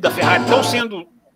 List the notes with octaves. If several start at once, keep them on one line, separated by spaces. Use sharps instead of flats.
G#2 C#3 E3 A#3 F#4
A#2 D3 D#3 G3 A4 A#4
B2
A2 F3 G#3 C#4 D4 A4
F3